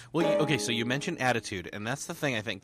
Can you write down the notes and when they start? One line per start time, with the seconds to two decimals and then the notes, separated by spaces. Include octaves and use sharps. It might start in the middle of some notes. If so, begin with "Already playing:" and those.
0.20 G#3 C#4 D#4 D5